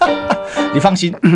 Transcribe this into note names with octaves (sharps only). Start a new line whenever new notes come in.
G3 D4 A#4 D5
G3 D4 A#4 D5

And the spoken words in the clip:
你放心，